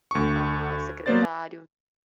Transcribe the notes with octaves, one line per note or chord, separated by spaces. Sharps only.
D2 C#6
F#3 A#3 B3 C5 D5 A6